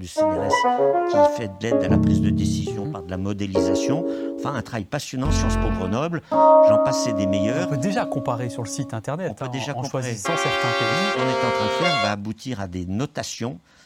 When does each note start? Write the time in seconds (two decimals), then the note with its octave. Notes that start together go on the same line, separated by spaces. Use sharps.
0.16 D#4
0.35 C#2
0.51 B5
0.64 B3
0.78 C#3
0.93 F4
1.13 D4
1.71 C#4 D4 G#4 C#5 D#5
1.88 F2 A#2 D#3 F#3 A3 D#4
2.67 G4
3.55 C#4 E4 G4 G#4 A#4 C#5
5.25 F1 A3 C4
6.31 C#4 D#4
10.26 C#4 F4 G4
11.15 C3 A#3
11.83 C#5 F5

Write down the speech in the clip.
du CNRS qui fait de l'aide à la prise de décision par de la modélisation. Enfin, un travail passionnant, Sciences Po Grenoble, j'en passe, c'est des On meilleurs. peut déjà comparer sur le site internet On peut hein, déjà en, en comparer. choisissant certains Et pays. ce qu'on est en train de faire va aboutir à des notations